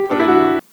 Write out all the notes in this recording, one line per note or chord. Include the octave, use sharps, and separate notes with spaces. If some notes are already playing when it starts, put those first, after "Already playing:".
Already playing: G4
D4
E4
F#4